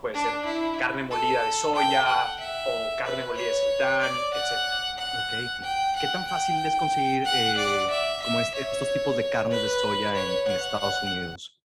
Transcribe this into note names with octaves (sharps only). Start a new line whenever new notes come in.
D4
E4
A4
G5
F#5
E5
B4
C#5
D5
F#5
F#5
G5
F#5
G5
F#5
D5
E5
E5
C#5
B4
C#5
F#5
F#5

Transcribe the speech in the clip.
Puede ser carne molida de soya o carne molida de seitán, etc. Ok. ¿Qué tan fácil es conseguir eh, como estos tipos de carnes de soya en, en Estados Unidos?